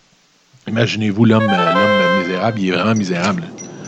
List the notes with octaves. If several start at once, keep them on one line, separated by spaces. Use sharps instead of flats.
C#5
G5
A4
E5
C5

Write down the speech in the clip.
Imaginez-vous l'homme, euh, l'homme misérable, il est vraiment misérable.